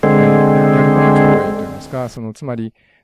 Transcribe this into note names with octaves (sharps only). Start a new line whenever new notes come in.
D3 G#3 C4